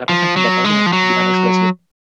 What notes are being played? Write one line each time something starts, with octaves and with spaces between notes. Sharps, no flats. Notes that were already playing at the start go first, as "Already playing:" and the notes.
F3
F#3
G#3
F3
F#3